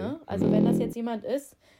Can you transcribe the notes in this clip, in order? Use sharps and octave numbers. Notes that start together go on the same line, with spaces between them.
E1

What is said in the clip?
ne? Also Mhm. wenn das jetzt jemand ist,